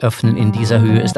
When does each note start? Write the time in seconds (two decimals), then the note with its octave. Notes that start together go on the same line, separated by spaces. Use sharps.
0.24 G3
0.40 G3
0.56 A#2
0.72 A#3
0.89 F#3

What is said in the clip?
Öffnen in dieser Höhe ist